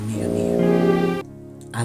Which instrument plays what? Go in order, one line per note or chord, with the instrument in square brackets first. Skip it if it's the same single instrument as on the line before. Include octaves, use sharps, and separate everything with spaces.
[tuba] A#1
[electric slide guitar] F3 C4 G#4 [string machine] G4